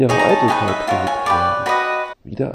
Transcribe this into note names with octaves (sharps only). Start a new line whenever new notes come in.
D#4 G#4 C#5 G#5
A#5
A5
D#4 G4 B4 D#5 G#5
E5
F4 A#4 C#5 F#5
G#5
G4 B4 D5
F#4 B4 D#5 B5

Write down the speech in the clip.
ihrer Eitelkeit gehegt werden. Wieder